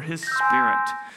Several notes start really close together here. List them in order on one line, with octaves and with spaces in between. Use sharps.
A#6 G6 E6 C6 G#5